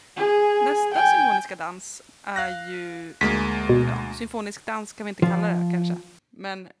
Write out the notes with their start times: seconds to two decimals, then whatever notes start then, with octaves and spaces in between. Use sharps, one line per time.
0.16 G#4
0.93 G5 G#5
2.36 F5 F#6 A#6
3.21 D2 G#3 A#3 B6
3.69 B2
5.22 F3